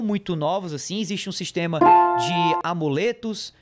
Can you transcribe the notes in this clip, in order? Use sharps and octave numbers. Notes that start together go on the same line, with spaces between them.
F4 A5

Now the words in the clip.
muito novos assim. Existe um sistema de amuletos,